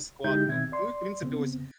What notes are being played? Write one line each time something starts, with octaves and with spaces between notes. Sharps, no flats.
D3 G#3 D#4 E4 G4 G6
B2 D#3 C4 E5 G#6
D5 C6
C#3 B3 C4